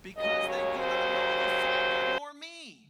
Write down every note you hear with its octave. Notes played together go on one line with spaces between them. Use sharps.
D#2 C#3 F#3 D#5
C#5
C5